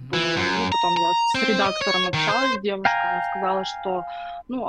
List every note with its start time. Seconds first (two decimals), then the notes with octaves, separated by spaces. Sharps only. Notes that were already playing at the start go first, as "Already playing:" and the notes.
0.14 E3
0.37 F#2
0.72 A#5
0.97 A#5
1.35 C4
1.65 D#5
1.82 C#5
2.14 D#3
2.29 C5
2.85 F5 G5 G#5 A#5